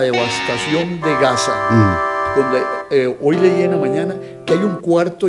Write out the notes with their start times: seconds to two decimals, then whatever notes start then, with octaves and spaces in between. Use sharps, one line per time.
0.14 F#4 A#4
1.02 E4 G4 D5 C6
3.33 C3 F3 G3
4.48 C4 E4 F#4